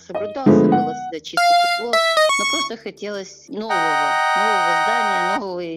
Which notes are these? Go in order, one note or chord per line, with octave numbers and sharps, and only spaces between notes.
D#5
D3 F3 G#3 A3 B3
F#5
F5
E5
D#5
C#6
D#5 F#5 G5 A#5